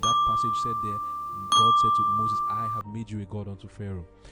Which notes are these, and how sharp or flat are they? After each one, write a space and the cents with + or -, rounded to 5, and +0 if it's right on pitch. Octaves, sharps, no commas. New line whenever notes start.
D6 +5
D6 +5